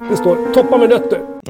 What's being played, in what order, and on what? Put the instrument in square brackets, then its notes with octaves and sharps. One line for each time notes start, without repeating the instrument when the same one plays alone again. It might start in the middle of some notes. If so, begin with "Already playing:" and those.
Already playing: [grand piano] A#3
[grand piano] B3 [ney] A4
[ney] A#4
[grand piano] C4
C#4
C#4
C#4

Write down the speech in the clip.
Det står toppa med nötter.